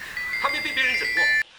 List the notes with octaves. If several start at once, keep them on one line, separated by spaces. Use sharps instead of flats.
B6
C7
C7
C7
D7
C7
B6
A6